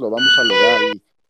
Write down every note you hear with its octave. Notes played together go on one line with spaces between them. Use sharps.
F#6
B4